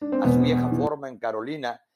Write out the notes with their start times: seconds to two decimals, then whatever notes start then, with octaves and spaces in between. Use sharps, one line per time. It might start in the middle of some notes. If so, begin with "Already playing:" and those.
0.01 D4
0.12 C4
0.24 E2 B2 B3
0.71 E3